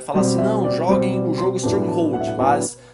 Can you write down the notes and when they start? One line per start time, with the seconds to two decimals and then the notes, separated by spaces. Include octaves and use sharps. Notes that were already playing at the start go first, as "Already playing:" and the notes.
0.14 B2 G3 C4 D5
0.38 E5
0.64 D5
0.88 B2 G3 C4 C5
1.13 D5
1.38 C6
1.63 A2 F#3 B3 D4 A5
1.88 A5
2.13 F#5
2.21 E5
2.27 F#5
2.38 A2 F#3 B3 D4 A5
2.48 G5